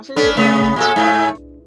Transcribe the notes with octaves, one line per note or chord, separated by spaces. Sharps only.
B3 C#4 D4 A4
C3 A3 B3
A#2 G4 A4 G#5
G#2 A3